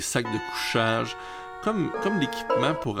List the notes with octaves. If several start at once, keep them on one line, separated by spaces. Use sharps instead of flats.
F4 F#5 A5
F#4 A#4
A#3 A4 G#5
E4 A#4 C5 B5